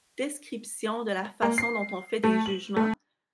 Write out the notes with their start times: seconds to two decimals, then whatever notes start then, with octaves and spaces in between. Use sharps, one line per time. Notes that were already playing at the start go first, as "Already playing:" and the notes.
1.42 A#3
1.58 C7
2.24 A3
2.46 F#7
2.76 A3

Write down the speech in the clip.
descriptions de la façon dont on fait des jugements